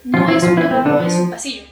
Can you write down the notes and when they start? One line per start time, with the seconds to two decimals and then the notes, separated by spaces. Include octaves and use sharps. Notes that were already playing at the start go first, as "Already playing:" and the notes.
0.14 F3 F4
0.28 E3 E4
0.42 F3 F4
0.57 E3 E4
0.71 C4
0.85 D3 D4
1.00 F3